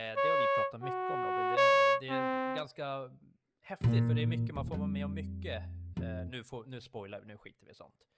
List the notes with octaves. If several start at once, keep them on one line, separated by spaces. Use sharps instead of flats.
C#5
F#4
C#5
C4
A1 A#2
D#1
F2 G3
F2